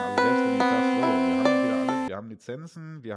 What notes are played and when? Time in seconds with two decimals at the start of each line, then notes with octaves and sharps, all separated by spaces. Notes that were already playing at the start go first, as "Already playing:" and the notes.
Already playing: B3
0.18 C4 B4
0.60 B3
1.03 E4
1.45 D5
1.88 A4